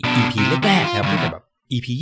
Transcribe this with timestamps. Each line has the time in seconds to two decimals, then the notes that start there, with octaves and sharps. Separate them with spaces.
0.04 B2 D4
0.38 C3
0.63 D#3 G4
0.84 F4
1.03 C#2 G2
1.17 E2